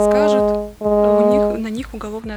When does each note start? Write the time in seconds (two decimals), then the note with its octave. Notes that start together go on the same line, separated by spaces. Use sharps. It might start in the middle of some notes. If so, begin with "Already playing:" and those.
Already playing: G#3
0.82 G#3